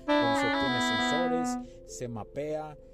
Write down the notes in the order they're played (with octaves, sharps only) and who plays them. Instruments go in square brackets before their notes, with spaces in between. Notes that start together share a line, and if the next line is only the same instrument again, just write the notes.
[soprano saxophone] D4 [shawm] E4
[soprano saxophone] C#4
[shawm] D4
E4
[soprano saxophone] B3
B3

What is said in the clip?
donde se tiene sensores, se mapea,